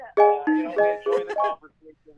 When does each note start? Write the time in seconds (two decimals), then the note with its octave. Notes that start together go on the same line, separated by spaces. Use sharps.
0.17 G#4 D#5 G#5
0.47 D#4
0.76 G#4 D#5 G#5
1.06 G#4
1.36 D#5 G#5 C#6